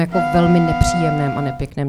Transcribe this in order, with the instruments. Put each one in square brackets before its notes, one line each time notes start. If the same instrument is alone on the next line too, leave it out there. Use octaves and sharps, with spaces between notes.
[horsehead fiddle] B3 F5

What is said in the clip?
jako velmi nepříjemném a nepěkném